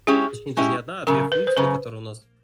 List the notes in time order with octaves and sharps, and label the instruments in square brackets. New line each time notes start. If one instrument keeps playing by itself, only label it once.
[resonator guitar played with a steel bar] G#3 C#4 E4 G4 [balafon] G#4
[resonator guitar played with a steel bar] G#3 C#4 E4 G4
[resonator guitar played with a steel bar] F#2 C#3 [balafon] A#4
[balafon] B4
C5
[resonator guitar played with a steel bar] F#2 C#3 [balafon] B4